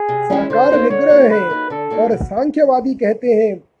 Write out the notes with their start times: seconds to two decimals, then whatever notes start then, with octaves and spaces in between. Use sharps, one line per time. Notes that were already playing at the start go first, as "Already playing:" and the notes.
Already playing: G#4
0.09 C3
0.30 E3 G#3 C#4 E4
0.50 D3 C5
0.70 F#3 A#3 D#4
0.90 D3 C#5
1.10 F#3 A#3 D#4
1.30 D3 B4
1.50 F#3 A#3 D#4
1.70 D3 A4
1.90 F#3 A#3 D#4
2.10 B2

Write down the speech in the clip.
साकार विग्रह हैं और सांख्यवादी कहते हैं